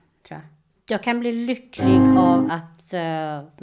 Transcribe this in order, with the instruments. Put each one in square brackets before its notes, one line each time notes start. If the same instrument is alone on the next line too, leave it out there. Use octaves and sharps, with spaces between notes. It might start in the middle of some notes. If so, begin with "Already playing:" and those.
[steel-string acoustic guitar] G#2 C3 [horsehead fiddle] C4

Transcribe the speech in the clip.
tror jag. Jag kan bli lycklig av att eh,